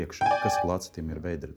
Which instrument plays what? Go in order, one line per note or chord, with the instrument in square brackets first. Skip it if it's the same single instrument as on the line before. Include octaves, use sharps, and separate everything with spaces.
[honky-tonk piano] G5
G#5
D5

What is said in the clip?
iekšā, kas ar lācītiem ir veidoti.